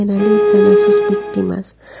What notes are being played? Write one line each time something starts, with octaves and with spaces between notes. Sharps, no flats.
G#4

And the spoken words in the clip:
analizan a sus víctimas.